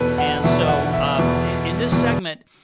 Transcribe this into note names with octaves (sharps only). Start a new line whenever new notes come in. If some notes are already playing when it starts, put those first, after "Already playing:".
Already playing: E2 B2 A4 B4
F#5
E2 B2 E5
F#5
E5
E2 B2
E2 B2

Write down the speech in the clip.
And so, um, in this segment,